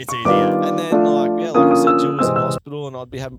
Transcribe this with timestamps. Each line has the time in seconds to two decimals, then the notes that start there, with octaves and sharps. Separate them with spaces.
0.09 C#6
0.25 D#3 G3 B3 D4 F4 D6
0.91 F3 A3 D4 F4
1.54 D3 F3 A#3 C#4 F4 D#6
1.71 D#6
1.87 E6
2.19 C3 E3 G#3 C4 E6
2.36 E6